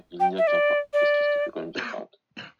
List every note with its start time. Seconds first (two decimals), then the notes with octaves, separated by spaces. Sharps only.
0.20 G5
0.38 E5
0.47 D5
0.93 D5